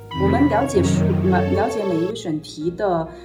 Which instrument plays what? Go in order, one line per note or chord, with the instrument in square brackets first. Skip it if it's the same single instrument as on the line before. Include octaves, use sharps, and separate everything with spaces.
[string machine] F2 C3 D#3 [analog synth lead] B5
[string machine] C#5
[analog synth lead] F#2 [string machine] C3 D#3
[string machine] A4 C#5